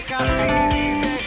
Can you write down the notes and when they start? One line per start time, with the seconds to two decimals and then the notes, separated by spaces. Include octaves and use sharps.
0.19 C3
0.29 E4
0.39 G#3
0.48 D4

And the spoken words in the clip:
χατήρι δεν